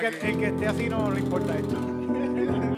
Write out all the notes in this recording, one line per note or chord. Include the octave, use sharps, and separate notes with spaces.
F2 C3 E3 A3
F2 C3 E3 A3
F2 C3 G#3 D4
F2 C3 G#3 D4
B2 B3 D4
B2 B3 D4
F2 C3 F3 G#3 B3